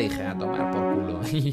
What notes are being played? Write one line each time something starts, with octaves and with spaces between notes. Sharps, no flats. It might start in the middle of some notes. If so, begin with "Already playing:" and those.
Already playing: C#4
F#3
C#4
D#4